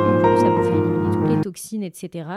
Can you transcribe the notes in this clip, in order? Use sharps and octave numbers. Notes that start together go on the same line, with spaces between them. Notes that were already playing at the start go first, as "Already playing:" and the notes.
Already playing: G#2 F3 C5
A#2
F3 A#4 A#5
A#2
F3 A#4 A#5
G#2
F3
G#2
D#3